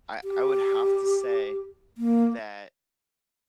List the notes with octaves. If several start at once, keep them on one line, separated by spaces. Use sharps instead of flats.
G4
A#3